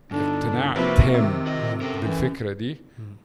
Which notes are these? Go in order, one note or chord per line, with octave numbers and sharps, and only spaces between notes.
G2 D3 D4 D#4 A4
C3 F3 A#3 D#4 F#4 B4 E5
C3 D#3
F4 F#4 A#4 D#5
C#4 A4 A#4 G5
E3 A4 G5 G#5